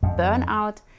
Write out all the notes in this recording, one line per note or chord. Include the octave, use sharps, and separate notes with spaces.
F2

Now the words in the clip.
Burnout